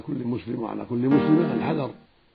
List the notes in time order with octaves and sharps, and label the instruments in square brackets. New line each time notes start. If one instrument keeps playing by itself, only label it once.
[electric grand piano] D#3 G3 A#3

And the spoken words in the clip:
كل مسلم وعلى كل مسلمة الحذر